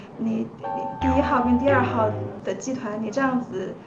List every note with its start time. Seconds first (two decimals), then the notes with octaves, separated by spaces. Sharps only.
0.63 C#5 G5 A5
1.01 E2 G5 A5
1.68 G#2 F#4 G4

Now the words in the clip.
你第一号跟第二号的基团你这样子。